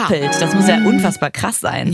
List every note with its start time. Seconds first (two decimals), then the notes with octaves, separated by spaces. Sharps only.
0.20 D#3 F#3 C#4 G#5
0.62 F#5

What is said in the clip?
doppelt. Das muss ja unfassbar krass sein.